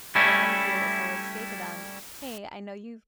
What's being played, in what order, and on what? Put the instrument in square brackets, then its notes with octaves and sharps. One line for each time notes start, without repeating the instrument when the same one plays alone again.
[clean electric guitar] G3 A3 C#4 E4